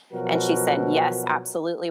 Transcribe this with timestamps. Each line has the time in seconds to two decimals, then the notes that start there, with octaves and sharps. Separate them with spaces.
0.12 B2 F3 F#3 F#4 A#4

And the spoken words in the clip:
And she said, yes, absolutely.